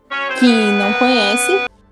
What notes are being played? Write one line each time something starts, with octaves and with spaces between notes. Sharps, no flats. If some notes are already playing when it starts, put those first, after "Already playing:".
F#3 C#4 C#5
C4 C5
C5
C#3 B3 B4
A#3
C#4